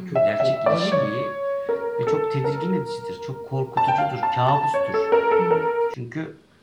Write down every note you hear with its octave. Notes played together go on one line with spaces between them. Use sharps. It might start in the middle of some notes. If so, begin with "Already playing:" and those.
E5
E5
D5
C#5
A#4
A4
A#4
A5
G5
F5
A5
A5
C#5
A4
A#4
A4
A#4